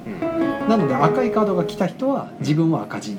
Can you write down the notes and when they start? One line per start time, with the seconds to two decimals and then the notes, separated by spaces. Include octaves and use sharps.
0.22 E4
0.41 C#4
0.61 C#4
0.79 G#3
0.90 B3
1.00 G#3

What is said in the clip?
うんなので赤いカードが来た人は自分は赤陣営。